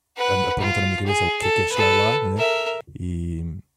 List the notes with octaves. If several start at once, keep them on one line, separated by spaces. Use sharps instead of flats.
B4 F#5
F4
G#4
A4
A4 B4
A#4 E5